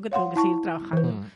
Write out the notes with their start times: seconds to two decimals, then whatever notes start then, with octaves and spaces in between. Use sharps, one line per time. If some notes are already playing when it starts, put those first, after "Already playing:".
0.12 C#5 F5 F#5 C6
0.36 E4 A5 C#6
0.93 E3 B4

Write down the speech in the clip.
que tengo que seguir trabajando. Mm.